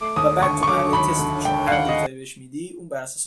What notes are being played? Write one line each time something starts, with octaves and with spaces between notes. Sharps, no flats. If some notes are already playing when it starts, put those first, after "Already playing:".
Already playing: A3 D6
D#2 D#6
D3 C#6
C#6
F#3 D6
D#2 B5
D3
D3 G5
F5
D#2 F#5
D#5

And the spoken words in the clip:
و بعد تو مرحله تست دیگه شما هر data یی بهش میدی اون بر اساس